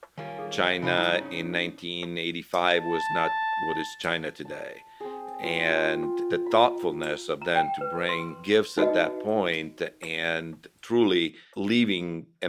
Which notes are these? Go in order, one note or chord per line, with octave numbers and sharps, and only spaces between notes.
D#3 G3 A#3 C#4 F4
G#4 A4 F5
C#3 E3 D4 D#4 F4 C5
G#2 G3 C4 E4 G#4
C#4 D#4 C#5
A5
A5
C4 G#4
F4
F4 G5 G#5
A#4 B5
A#5
G5
B4
C6
D#4 F#4 B4 D#5